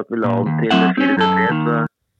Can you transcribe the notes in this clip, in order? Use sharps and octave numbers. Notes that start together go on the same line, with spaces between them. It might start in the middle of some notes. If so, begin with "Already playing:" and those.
A#2
D#2
F#3 C4 E5 F#5
C4 C#4
F#2 A4
D#2 D#3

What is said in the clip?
at vi la om til 4-3-3. så